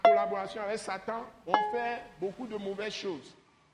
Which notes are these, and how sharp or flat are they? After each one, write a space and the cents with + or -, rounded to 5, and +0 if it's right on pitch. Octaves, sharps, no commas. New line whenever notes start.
E5 +45
G#4 +25